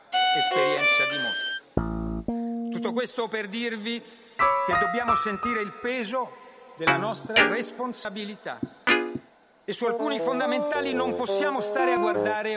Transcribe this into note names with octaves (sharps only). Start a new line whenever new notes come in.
F#5
F#4 C5
D5 D6
G6
A1
A#3
C#5 B5 D6 E6 B6
F5 D#6 A#6
D6 E6
D#6
C#3 E4 F#4
A#3 D4 G4 G#4 A#4 D5
B3 D4 F4 G#4
A#3
A3
E3
D4
F#2
F2
G3
G#3
F4
G#2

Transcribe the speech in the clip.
esperienza dimostra. Tutto questo per dirvi che dobbiamo sentire il peso della nostra responsabilità e su alcuni fondamentali non possiamo stare a guardare